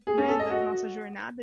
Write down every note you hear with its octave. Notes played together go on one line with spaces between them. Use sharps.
G#4
C#4
A4
D#5
F#4